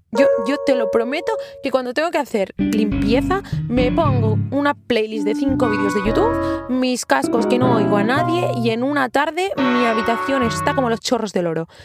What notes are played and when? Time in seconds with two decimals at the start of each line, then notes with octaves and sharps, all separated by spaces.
0.15 A#4 C#5
2.59 G3 D4
2.91 G1 B2 C#4
3.52 D#3
3.76 G1 F3 F#3 D4
4.05 G#2 C#3 F3 A3
5.12 D4
5.48 F#2 B2
5.62 B4 C#6 D#6
6.05 F1 B2 C#4 E4 C#5 D#5
7.24 E4
7.37 G#3 D#4 E4 F#4 A#4
7.61 B2 F3 G#3 C#4 E4 G4
8.16 B2 F5 C6
9.58 A2 F#3 D4 F#4
10.42 F#2 D#3